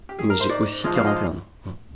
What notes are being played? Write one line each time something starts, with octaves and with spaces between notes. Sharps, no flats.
G4
G#4
A#4
C5
G#2 D5
F3 G#3 D#5
F5
D#5